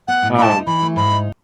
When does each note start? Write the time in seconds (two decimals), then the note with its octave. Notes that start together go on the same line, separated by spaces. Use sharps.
0.08 B3 F#5
0.22 A2
0.38 D#4 B5
0.42 A5
0.52 D#4
0.67 E3 B5
0.82 A3
0.96 G#2 B5
1.12 D#4